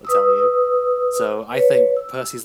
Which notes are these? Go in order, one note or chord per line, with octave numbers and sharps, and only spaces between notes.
B4 D#6 E6
B4 C#5
E6